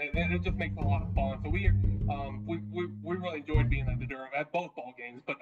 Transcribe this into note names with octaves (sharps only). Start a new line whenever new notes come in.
F2
G2
G2
F2
G2
G2
G2
G2
G2
G#2
A#2
C3
A#2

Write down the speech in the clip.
It, it just makes a lot of fun. So we um, we, we, we really enjoyed being at the Durham at both ball games, but